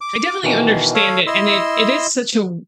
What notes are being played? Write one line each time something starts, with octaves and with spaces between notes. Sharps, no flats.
D6
B2 D#3 E3
A4 C#5 F5
E4 D#5 C6 E6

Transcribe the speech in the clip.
I definitely understand it. And it it is such a